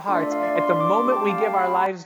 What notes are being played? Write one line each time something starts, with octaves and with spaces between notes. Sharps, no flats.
A3 D4 F4 A4 C6
D5
E5
F5
D5
C6
C6
D6
D6
A3 C4 G4 D6
A5
G5
F5
G5
B5